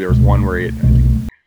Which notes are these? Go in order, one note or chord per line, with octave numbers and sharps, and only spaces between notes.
C#2 B2 A3
B1 B2 A3